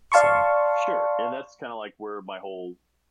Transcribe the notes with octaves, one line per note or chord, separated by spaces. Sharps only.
D5 F5 A5 C6 C#6